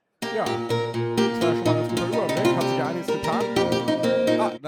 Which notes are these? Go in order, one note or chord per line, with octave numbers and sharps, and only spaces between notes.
A#3 G4
A#2 G4
A#2 A#4
A#2
A#3 G4
A#2 F4
A#2 D#4
A#2
F4
G3 D#4
D#4
C3
F4
G3 G4
G3
G3 A#4
A#4
A#3
A#4
F2 G4
G4
F2
D#4
A#3 C4
A#2 D#4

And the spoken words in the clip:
Ja. Das war ja schon mal ein ganz guter Überblick. Hat sich ja einiges getan. Ah,